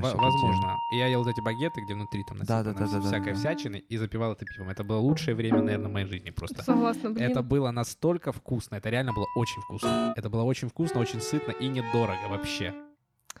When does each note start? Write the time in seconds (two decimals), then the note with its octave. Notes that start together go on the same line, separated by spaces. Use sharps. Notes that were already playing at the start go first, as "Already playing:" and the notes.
0.19 A#5 F7
2.73 D4
4.47 G#6
5.09 D#3 E3
5.51 A#3 B3 D#4 F4 G#4 C#5
6.69 F3 C4 C#4 D#4
9.10 B5
9.83 A#1 F#4 E5 B5 D#6
10.83 F#4 G4
11.18 F#4 A4
11.79 A#4 G#5
12.30 D4